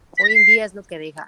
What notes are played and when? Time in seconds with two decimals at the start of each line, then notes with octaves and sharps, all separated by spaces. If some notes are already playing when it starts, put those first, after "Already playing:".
0.18 B6
0.23 A#6
0.29 B6
0.35 C7